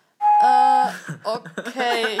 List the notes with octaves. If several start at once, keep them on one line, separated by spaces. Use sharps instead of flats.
G#5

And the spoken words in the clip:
Äh, okay.